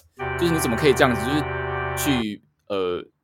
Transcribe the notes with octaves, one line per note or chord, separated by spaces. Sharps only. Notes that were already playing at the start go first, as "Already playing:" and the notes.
E2 C3 F#4 G4 D5 G5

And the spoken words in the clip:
就是你怎么可以这样子，就是去呃